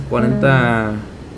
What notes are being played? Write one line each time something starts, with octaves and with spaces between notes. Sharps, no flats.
A3
G#3
F3